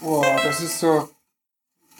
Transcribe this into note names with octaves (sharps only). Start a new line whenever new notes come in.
C5
E5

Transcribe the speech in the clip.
Boah, das ist so.